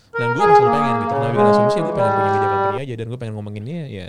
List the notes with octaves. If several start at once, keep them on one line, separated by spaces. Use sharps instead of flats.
A#4
G#4
A#3
C#3
G#3
E3
G3